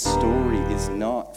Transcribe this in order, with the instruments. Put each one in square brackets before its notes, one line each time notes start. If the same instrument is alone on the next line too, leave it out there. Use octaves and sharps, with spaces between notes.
[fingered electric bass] D#1 [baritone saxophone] G3 [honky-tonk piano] A#3 B3 D4 [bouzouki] A#5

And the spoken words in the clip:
story is not